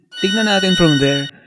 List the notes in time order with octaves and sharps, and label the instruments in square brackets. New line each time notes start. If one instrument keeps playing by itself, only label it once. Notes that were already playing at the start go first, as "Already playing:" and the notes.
[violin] F#6 A#6